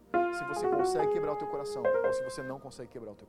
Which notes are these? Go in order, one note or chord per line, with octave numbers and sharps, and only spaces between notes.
F4
G#4
F#4
F4
F#4
G#4
C5
A#4
C5